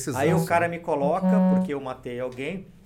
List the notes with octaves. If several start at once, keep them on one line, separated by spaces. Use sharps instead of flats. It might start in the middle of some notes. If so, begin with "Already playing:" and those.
E3
F3
F#3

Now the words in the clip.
Aí o cara me coloca porque eu matei alguém.